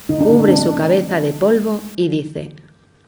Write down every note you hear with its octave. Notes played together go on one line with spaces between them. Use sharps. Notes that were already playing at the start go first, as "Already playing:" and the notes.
D3 D#4
D4
D#4
A3 C4 D4